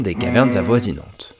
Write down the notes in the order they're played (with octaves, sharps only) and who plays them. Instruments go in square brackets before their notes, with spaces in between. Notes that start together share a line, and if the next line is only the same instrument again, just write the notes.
[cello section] B2